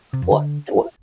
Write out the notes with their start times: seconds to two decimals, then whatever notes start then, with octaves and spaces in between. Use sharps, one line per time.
0.13 C3
0.22 F2
0.31 D3